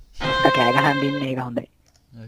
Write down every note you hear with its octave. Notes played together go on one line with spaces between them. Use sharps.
C5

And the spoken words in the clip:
ඔස්ක කෑ ගහන්න ඉන්න ඒක හොඳයි.